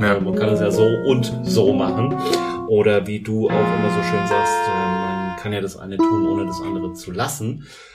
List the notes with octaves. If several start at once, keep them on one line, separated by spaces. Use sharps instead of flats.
F#3
G#3
F3
A#4
A3
B2
F#3
C4
F#4
F#4
F4
A#2 F3 G#3 F4
A4 A#5 C6 G6
E4 B5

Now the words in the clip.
ja. Also man kann es ja so und so machen. Oder wie du auch immer so schön sagst, äh, man kann ja das eine tun, ohne das andere zu lassen.